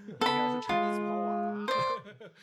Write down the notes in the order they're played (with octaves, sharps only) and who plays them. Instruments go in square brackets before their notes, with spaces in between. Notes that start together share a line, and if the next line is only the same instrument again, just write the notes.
[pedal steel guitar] B3 [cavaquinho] A4 B5
[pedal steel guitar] G#3 [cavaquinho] F4
[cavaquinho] C5 D5